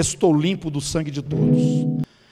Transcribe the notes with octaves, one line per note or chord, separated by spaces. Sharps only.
D3
D#3
G#3
B3
C#3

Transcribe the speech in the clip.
estou limpo do sangue de todos.